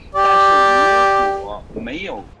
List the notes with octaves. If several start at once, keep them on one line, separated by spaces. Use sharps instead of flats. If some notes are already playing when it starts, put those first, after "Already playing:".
G4 D5